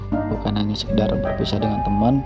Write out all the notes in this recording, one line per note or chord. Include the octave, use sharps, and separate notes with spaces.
A#3 D4 D#4 F5
E1 G3 C#5
D#5 E5 G5
D5 G5 G#5